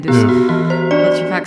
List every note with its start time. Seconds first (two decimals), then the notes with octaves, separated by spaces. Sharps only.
0.08 B3 G4
0.29 F#4
0.49 E3 F#4
0.70 C5
0.91 D4 D5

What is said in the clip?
Dus ja. wat je vaak